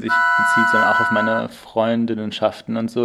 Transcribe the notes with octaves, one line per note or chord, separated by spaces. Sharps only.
F5 B5 E6 F#6